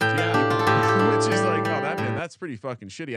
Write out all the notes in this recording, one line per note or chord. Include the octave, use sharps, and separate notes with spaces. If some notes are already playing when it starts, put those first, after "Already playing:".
A2 G5
F5
D4 G4
F4
A4
A2 G4
A4
G4
D4
G3 D5
G3
A2